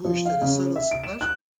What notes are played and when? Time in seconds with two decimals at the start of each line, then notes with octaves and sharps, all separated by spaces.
0.04 F3
0.25 F5
0.42 C#3
0.76 E5
0.91 D7
1.04 E7
1.21 F#6